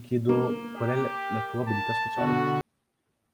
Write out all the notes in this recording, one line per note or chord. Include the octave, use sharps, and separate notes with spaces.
A#3
G4
A5
B2 D3 F#4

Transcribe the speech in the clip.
chiedo qual è la tua abilità speciale?